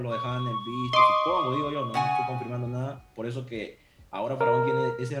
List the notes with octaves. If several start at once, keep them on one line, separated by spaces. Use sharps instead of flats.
C#6
D#5 C6 D6
C#3 F#5 G#5
A#4